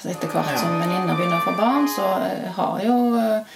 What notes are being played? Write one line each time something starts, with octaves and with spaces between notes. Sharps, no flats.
G#3 D4 D#4 D5 D#6
A3 C4 D5 D6
G#4 D#5 C6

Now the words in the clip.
Etter hvert Ja. som venninner begynner å få barn, så eh, har jo